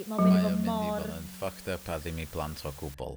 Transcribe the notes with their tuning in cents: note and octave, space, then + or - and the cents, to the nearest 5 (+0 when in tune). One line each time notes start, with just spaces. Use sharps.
F#3 -5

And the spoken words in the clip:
mae'n mynd i fod mor mae'n mynd i fod yn fucked up a ddim i blant o gwbl